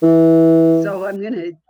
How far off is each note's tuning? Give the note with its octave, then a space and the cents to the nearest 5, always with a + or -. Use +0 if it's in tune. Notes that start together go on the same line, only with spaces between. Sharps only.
E3 -10